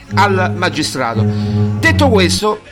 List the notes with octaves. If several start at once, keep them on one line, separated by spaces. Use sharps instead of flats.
G#2
G#2
G#2
F#2